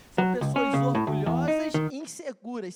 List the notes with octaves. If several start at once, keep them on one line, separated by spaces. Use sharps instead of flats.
F#3
C#2
C#4
C#3
A2
D2
E2
D#4
D#3